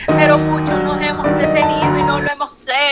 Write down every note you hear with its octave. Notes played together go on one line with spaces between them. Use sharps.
D#2 D#3 F#3 D#5
G2 F#3
G2 D#3 F#3 D5
D#5
A5
D2 D3 F#3 A#5
A#5